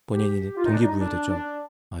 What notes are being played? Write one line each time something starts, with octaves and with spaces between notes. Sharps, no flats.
G4
F4
D#4
D4
D#4
D4
D4